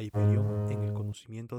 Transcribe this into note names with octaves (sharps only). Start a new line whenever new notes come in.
G#2
G#2